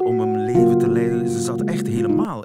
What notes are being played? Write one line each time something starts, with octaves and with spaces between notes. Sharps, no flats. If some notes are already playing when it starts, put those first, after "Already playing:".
Already playing: F#4
C#3 F#3 A#3 F4
C#3 G#3
F4
D#4